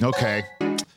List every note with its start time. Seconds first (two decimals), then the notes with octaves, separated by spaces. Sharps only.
0.12 C5 C#5 F#5 G#5 A5
0.31 B6
0.61 E3 G#3 D4 D#4 F#4 G#4